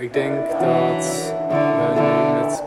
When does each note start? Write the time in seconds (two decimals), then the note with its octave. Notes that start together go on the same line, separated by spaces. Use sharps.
0.14 E4 D5
0.60 E3 F#3 D4 F#4
1.05 E4 D5
1.50 D3 A3 E4 D5
1.96 D3 A3 E4 A4 E5